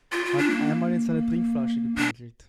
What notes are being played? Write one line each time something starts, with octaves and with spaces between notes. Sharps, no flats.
F4
F4
D4
A#3
D4